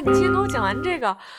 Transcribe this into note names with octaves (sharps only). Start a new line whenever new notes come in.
C#2 G#2 C4 G4 D#6 F6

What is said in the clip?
你今天跟我讲完这个，